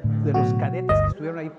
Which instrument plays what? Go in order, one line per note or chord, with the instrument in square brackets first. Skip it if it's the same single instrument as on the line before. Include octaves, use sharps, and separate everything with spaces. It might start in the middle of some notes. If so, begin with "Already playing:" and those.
[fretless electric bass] A2 D3
[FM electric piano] B2 F#3 F#4
[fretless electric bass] G1 D2 G2 [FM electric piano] D#5